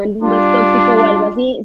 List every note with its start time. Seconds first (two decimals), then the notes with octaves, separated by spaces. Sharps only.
0.22 G3 D4 F4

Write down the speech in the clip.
el mundo es tóxico o algo así,